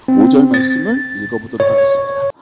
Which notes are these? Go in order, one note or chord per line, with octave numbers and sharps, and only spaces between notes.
C4
A6
C#5